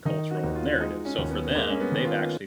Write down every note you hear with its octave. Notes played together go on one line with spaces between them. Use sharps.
D#3 D#4
F#4
D#2
F4
G#3 D#4
C#4
D#2
B3
G#3 A#3
C#4
B3
D#3
F4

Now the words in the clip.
cultural narrative. So for them, they've actually